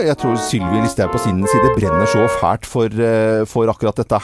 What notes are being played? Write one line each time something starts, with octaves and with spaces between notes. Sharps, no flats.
A#2 A3 D#4 F#4
C#4 F4
C3 F#3 A#3 F4 A4
A4 C5
C#3 A3 A#4 C#5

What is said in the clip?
Jeg tror Sylvi Listhaug på sin side brenner så fælt for, eh, for akkurat dette